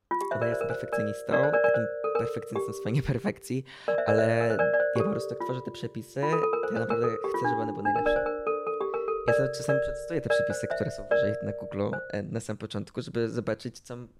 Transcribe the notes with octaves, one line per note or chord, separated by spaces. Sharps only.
F4
G4
C5 E5
A#4 D5
C5
A#4
C5
A#4 D5
A#4 D5
C5
A#4 D5
A#4 D5
C5
A4
A#4
G4
A#4 D5
C5 E5
A#4 D5
C5 E5
A#4
C5
A#4 D5
D5
C5
G4
A4
F4
F4
A4
A4
A#4
C5
C5
A#4
A4
G4
F4
D4
D4
A#4
A#4 D5
C5
A#4
A4
A4
G4
A#4
A4
A#4 D5
A#4 D5
A#4 D5
C5
C5 E5
A#4 D5
C5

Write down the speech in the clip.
bo ja jestem perfekcjonistą, takim perfekcjonistą swojej nieperfekcji, ale ja po prostu jak tworzę te przepisy, to ja naprawdę chcę, żeby one były najlepsze. Ja sobie czasami przetestuję te przepisy, które są wyżej na Google na samym początku, żeby zobaczyć, co,